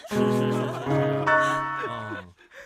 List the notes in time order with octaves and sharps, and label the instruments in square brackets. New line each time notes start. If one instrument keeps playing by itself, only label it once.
[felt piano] B2 G#3
C#3 D#4
D#5 A#5 C#6 E6 F#6 A6